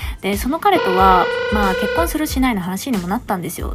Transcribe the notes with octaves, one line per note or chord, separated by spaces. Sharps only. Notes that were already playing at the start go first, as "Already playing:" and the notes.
A#4 B4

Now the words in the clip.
でその彼とはまあ結婚するしないの話にもなったんですよ。